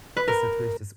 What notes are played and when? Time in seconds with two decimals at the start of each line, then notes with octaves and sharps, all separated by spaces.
0.17 B4
0.28 A#4